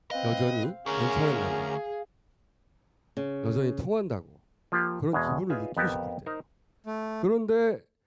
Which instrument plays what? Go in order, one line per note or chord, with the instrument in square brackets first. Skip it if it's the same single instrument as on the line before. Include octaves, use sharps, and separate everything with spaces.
[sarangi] C4 [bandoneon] B4 [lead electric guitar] D#5 [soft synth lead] F5
[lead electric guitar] D2 [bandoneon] C#4 A#4 A#5 [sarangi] G#4
[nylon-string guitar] C#3
[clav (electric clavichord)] F3 A#3 F4 G4
E2 B2 G#3
D#4 F4 G#4 B4 C#5 E5
F2 B3 G4 A#4 F#5 A5
D#4 A#4 C5
[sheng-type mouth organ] A3